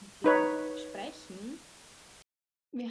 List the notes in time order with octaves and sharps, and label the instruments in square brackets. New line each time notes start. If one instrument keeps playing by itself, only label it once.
[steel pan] D#4 B4 C#5